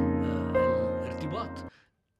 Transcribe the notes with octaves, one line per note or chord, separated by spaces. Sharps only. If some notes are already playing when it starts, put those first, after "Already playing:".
Already playing: F2 C#3 A#3 D#4
C5